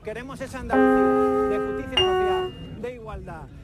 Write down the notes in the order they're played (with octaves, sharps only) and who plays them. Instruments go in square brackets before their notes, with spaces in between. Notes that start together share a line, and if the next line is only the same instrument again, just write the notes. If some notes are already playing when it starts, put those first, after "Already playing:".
[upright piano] C4 [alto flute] G#4
[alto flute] F#4 [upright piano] F7